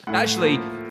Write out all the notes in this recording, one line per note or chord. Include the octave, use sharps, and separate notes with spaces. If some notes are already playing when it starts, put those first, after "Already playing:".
A2 F#5
F3 A#3